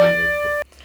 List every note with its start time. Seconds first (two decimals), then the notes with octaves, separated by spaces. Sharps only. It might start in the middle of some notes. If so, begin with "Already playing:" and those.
Already playing: D5